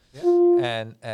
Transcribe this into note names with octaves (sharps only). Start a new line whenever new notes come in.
F4